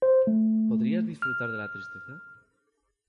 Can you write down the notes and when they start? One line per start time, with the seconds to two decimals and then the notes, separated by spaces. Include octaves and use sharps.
0.02 C5
0.27 A3
1.22 F6